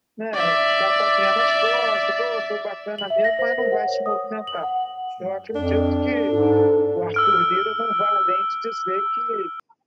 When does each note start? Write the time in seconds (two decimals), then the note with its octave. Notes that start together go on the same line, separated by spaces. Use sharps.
0.33 D5 E5
2.98 F#7
3.10 E5
3.24 A#6
3.39 C5
3.58 A#4
3.72 F#5
3.87 C#5
4.06 D#6
4.47 F#7
4.63 F#5
5.55 F2 D4
6.29 G#2 A4
7.14 E6 F6 D7